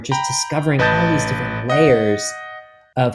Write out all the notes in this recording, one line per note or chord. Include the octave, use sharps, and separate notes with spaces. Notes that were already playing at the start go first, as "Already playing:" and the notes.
G5 A#5 B5
A1 B4 D#5 A5 G6 A6
D#5 F#5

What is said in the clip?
just discovering all these different layers of